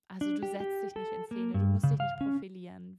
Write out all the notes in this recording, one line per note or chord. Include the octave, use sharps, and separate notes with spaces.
D4
G4
G4
A4
A#3
G2
C#3
F5
C#4